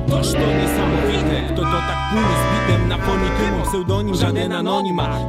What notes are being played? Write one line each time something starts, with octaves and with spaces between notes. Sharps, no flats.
G#2 A#3 D4 E4 G4 A#4
E4 G5 D#6
C4 D4 E4
G3 A3
C#4 G#4